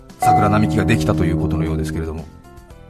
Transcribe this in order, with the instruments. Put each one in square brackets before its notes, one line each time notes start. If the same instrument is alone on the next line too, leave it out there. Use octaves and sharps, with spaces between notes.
[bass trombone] D#2 [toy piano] F#5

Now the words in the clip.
桜並木ができたということのようですけれども